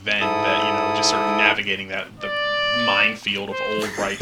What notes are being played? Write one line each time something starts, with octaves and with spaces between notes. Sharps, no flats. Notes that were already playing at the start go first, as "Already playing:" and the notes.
G#2 E4 A4 D#6
D5
C5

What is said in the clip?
then that you know just sort of navigating that the minefield of old rights.